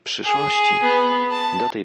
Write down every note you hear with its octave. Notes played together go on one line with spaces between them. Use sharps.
G#4
B3
A5